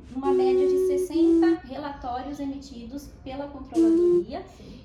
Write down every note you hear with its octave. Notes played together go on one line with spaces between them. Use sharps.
F#4
E4
E4
F4